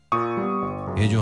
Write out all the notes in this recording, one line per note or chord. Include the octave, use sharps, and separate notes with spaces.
A#2 C#6 D#6
G3 B3
G1
F#2 C#3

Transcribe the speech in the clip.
ये जो